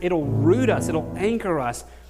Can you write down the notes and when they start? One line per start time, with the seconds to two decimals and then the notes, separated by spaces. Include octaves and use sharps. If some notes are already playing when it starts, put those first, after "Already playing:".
0.23 A1
0.74 E2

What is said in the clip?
It'll root us, it'll anchor us